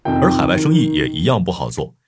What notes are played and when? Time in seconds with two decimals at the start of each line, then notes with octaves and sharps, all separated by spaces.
0.05 F2 C3 D#3 G5
0.56 D#3